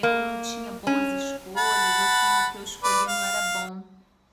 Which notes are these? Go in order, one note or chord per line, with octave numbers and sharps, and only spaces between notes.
A#3
C#4
F#5 A5 B5
B4 D5
F5